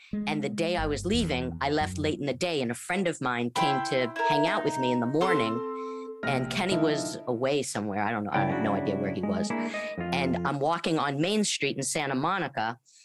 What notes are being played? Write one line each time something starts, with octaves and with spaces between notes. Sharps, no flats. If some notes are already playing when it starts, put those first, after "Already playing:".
G#3
G1
E2
F#2
E4 C5 G5 B5
E4 A#4
D#4
C4 A4 C6 F6
A#1 C3 F6 A#6
D3 D#3 F3 D#4 E4
C#2 G2 C#3 E4 D5 G5
C#3 F#3 D4 E4 F#4
G#3
A3 A#3 D4 E4 G#4
D#5
F2 F4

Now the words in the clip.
And the day I was leaving, I left late in the day, and a friend of mine came to hang out with me in the morning. And Kenny was away somewhere. I don't know. I have no idea where he was. And I'm walking on Main Street in Santa Monica,